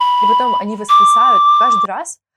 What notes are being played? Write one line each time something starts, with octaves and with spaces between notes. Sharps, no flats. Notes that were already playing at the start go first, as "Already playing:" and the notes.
Already playing: B5
D6